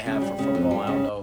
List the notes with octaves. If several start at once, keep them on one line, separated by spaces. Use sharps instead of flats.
C#3
G3
C#3
F2
G3
C#3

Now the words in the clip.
have for football, I don't know